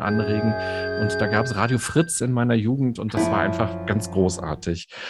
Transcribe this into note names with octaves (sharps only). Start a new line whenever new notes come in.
F#2 G#4 G6
F#2 F3 E4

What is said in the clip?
anregen. Und da gab es Radio Fritz in meiner Jugend und das war einfach ganz großartig.